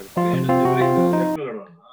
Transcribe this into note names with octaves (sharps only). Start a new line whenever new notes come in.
F3 F4
C3
C4 F4
C3 F#4
C4 F4
F3
D#4